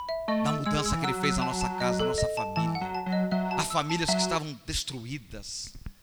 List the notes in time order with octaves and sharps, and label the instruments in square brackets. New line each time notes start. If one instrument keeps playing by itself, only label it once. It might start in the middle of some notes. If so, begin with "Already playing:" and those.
Already playing: [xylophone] B5
E5
[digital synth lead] A3 [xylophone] D#5
[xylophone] E6
[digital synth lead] G#3 [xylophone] E6
[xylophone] E6
[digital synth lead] E3
[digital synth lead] F#3 [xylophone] E6
[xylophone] E6
A5
A5
D#5
A4
D#5
A5
[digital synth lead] E3 [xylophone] A5
[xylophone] F#5
[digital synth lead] F#3
[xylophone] A5
[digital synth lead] F#3
[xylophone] D#5
[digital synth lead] F#3 [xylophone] E5
[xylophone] A5
E6
A5
[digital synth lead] F#3 [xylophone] E5